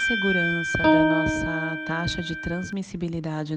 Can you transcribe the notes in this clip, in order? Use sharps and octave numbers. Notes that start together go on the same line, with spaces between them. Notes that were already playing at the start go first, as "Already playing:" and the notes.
Already playing: G6 D7 G7
D#4